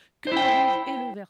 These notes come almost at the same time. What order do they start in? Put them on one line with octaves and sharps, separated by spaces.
C5 E4 G5